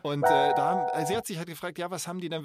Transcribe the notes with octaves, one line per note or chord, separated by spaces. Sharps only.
B4 E5 F#5 G5 A#5